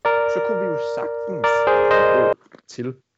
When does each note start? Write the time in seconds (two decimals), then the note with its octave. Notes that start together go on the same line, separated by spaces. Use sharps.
0.05 A#4 D5
1.44 A#4 D5
1.67 G#4 C5
1.91 C5 D#5